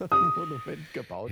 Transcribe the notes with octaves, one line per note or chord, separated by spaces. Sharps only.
D#6